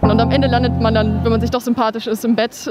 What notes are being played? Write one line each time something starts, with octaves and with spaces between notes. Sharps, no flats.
E2 C3 F3 C4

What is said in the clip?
Und am Ende landet man dann, wenn man sich doch sympathisch ist, im Bett.